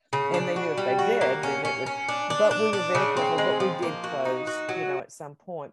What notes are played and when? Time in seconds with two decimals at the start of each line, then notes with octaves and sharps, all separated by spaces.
0.13 C#3
0.34 D4
0.56 F#4
0.78 G3
0.99 F#4
1.21 A#3
1.43 C#4
1.65 C#4
1.86 C#4
2.09 D4
2.30 D4
2.51 D4
2.73 D4
2.95 C#3
3.17 C4
3.38 G#3
3.60 F3
3.83 A#3
4.04 F#4
4.25 D#4
4.47 F#4
4.69 F#3